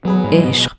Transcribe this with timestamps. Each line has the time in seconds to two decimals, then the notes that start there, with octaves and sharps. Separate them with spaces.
0.05 F#3 B3 G#4 B4
0.24 G#2
0.44 B2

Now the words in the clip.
عشق